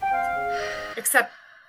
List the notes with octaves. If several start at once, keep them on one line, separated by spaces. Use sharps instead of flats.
G5
C4 F5
C#3
G#2 D#5